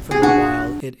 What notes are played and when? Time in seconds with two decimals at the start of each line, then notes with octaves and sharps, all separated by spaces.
0.11 G#4
0.22 D4 F#4